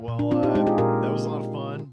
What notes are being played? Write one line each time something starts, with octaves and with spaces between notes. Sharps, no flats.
A#2
D4
C4 D4 F4
D#4 G4
G#3 D#4 G4
F4 G#4
A#2 G4 A#4